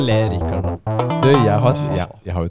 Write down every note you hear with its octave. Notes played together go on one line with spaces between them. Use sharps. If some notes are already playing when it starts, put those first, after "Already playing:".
Already playing: E3
A2
F2
E2
F2
F2
A2
B2 E3
E3 D4
D3 E4
D3 C4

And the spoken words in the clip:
ler Rikard, da. Du, jeg har, jeg, jeg har jo